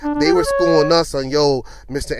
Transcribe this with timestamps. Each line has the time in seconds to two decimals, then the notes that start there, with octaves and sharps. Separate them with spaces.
0.04 D4
0.14 D4
0.25 G4
0.35 A4
0.46 C#5